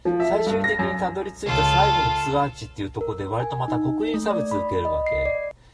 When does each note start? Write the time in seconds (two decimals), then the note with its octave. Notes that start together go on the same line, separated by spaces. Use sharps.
0.05 F3
0.20 E5
0.32 A4
0.46 G2
0.64 A#6
0.79 F#2
1.46 C#2 F4 A4
3.01 A#4
3.40 G#5
3.68 D#4
4.14 A3
4.31 D5
4.51 B5
4.85 D#5
5.06 C7
5.25 D5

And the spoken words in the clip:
最終的にたどり着いた最後のツアー地っていうとこで割とまた黒人差別受けるわけ。